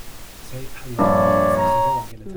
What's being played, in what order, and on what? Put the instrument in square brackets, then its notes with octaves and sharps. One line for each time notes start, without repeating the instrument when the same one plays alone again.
[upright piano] A#1 G2 [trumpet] C#5 [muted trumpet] D5
[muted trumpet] A#5